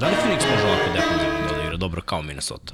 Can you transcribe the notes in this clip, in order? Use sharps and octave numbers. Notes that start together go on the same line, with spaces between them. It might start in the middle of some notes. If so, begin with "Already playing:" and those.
E2 A2 D#4
E2 B2 G#4
D3 F#3 A#3
A3 D#4 E4